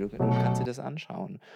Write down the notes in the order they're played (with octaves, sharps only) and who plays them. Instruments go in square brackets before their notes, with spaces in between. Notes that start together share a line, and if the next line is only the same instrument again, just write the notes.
[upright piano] B2 F#3 A3